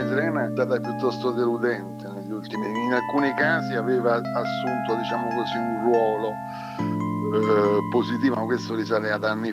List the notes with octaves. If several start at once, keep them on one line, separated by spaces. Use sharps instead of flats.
B2 A3 D4 D5
G#5
B5
B5
A5
F5
C3 G#3 C4 F5
E5
F5
G#5
A5
A5
G#5
F5
A5
A2 F3 A3 D4 B5
C6
C6
B5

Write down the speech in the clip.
israeliana è stata piuttosto deludente negli ultimi in alcuni casi aveva assunto diciamo così, un ruolo eh, positivo, ma questo risale ad anni